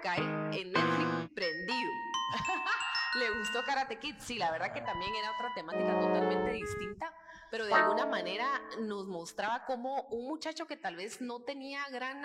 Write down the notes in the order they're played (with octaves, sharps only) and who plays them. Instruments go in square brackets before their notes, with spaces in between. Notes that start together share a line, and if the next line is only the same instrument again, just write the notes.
[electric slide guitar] D#3 G#3
[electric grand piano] A#2 E3 [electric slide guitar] B3 C5
[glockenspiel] A#6
A#5
C6
E7
F7
A#6
F#6
F7
[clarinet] B5
[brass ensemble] G#2 F#3 [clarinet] D#5
[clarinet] A4
G#4
[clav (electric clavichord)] A3 D#4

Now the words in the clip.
Kai en Netflix prendido. Le gustó Karate Kid, sí, la verdad que también era otra temática totalmente distinta, pero de alguna manera nos mostraba como un muchacho que tal vez no tenía gran